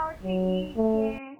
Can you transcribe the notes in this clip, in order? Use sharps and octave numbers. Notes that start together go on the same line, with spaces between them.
F#3
A3